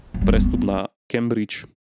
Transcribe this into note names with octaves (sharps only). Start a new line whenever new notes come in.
F3
G3
C#4
B3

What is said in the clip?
prestup na Cambridge,